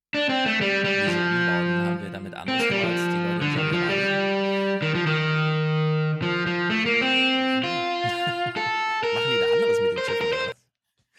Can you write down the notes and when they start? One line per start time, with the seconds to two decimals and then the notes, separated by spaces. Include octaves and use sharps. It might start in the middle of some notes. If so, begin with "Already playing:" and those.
0.14 D4
0.29 C4
0.46 A3
0.61 G3
0.84 G3
1.07 F3
2.48 C4
2.60 A#3
2.71 G3
2.83 F3
3.41 D3
3.57 D#3
3.72 F3
3.89 G3
4.82 D#3
4.95 F3
5.06 D#3
6.22 F3
6.46 F3
6.70 A3
6.86 A#3
7.01 C4
7.64 F4
8.57 A4
9.03 A#4
9.98 C5
10.09 A#4
10.21 A#4
10.33 C5